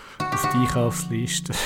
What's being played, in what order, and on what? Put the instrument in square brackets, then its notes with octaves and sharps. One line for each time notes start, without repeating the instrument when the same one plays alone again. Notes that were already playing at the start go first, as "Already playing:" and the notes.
[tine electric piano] D3 [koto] F#4
[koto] G4
[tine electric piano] D3 [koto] F#4
[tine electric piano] F3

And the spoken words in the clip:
Auf die Einkaufsliste.